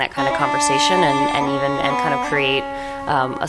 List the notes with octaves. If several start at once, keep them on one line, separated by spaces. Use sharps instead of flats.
C#4
E4
D4
B3
C#4
C#4
B3
D4
C#4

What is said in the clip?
that kind of conversation and, and even and kind of create um, a